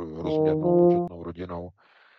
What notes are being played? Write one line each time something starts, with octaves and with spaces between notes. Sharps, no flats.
D#3
F3